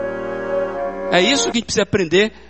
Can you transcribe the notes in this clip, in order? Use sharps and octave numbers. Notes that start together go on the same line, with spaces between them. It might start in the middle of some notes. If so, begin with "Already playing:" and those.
Already playing: A#2 G3 C#4 C#5
G2 G3 A#3 C#4 F4
A#4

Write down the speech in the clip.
É isso que a gente precisa aprender